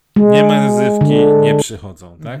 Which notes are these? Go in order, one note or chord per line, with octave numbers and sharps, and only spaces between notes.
G#3
D3